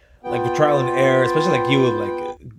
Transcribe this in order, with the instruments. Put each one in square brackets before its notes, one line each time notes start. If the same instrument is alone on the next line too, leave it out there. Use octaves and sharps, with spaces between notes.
[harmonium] B3 G5 [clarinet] F4